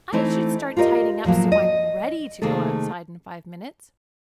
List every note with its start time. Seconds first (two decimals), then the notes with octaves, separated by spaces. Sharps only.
0.12 E3 A3 C4 D#4 E4
0.77 F4 G4 A#4 C#5 D#5
1.25 A2 F3 F#3 A#3
1.52 D#5
2.42 C3 D#3 A3 A#3 G#4 A4